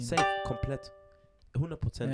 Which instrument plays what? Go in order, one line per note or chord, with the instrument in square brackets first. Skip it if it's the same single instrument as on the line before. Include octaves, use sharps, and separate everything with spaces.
[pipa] G4 D5